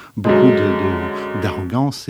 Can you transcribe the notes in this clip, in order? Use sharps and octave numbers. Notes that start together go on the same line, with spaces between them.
F#2 D3 G#3